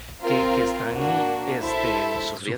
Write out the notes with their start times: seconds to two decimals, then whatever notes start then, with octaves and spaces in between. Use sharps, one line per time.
0.23 C4 F4 A#4
0.92 A#3 D4 F#4
1.61 E4 A4 C5 E5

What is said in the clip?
que, que están este, Sufriendo.